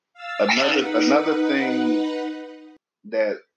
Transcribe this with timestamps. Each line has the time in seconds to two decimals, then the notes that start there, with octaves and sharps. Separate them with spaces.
0.14 F5 E6 A6
0.65 D#4 B4 F#5